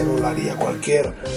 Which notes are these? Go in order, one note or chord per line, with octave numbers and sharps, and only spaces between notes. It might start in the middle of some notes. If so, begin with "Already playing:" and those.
Already playing: D#3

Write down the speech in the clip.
anularía cualquier